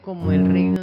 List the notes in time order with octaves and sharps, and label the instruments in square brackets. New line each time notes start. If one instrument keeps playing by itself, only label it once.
[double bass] F#2